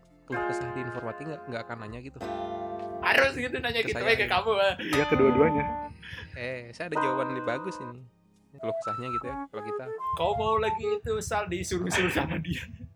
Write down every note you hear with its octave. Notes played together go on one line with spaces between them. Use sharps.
G#3 F4 C5
G2 A3 F4 G4
D4 D#6
D#4 B4 C5
E5
E6
C#4
G#4
A4
C6
E5
F5
C#6
A5
G#4